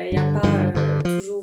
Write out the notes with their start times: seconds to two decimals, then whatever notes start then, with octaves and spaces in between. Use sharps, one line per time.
0.12 G2 D3
0.43 G2 D3 D#3 F3
0.74 G2 D3
1.05 F3